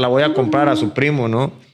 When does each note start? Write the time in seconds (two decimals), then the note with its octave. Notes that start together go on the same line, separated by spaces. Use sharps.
0.24 D#4
0.34 G4
0.45 D#4